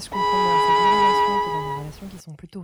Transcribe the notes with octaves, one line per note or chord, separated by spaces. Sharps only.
G#4 B5